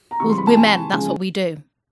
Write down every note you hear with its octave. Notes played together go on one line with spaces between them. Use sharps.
A#5
C3 E3 G#3 C#6
C6
B5
A5
G#5
C#3 F3 G#3